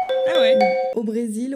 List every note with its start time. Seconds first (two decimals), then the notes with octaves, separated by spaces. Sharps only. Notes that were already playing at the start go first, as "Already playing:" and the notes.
Already playing: F#5
0.09 C5
0.35 C5
0.61 F#5